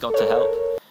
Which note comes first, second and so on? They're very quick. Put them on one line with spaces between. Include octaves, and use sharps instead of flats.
A4 C#5 A#4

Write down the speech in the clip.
God to help.